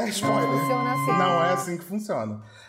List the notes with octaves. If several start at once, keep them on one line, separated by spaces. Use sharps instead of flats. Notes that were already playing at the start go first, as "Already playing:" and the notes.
C#3 C6
G4